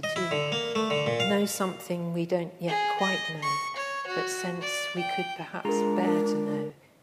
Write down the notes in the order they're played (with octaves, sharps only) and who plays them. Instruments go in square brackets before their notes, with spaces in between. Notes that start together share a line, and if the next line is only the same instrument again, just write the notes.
[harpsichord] D#5
E4
D3
A#3
A3
D3
A#2
F5
[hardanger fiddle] G#4
D#5
C#6
C#5
F#4
D5
G5
[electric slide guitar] G#3 F4 A#5 [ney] D4 [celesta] G#4 A#4
[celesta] A#4